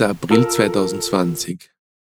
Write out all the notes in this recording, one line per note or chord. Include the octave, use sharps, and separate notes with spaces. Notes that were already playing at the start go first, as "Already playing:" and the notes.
F4 A4 A#4 E6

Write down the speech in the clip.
April 2020.